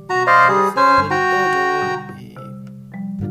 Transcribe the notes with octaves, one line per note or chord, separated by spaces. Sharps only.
F#4 A#5
C5 D5 D#5 F5
G3 G#4
C#4 C5 G#5
F#4 G5 A#5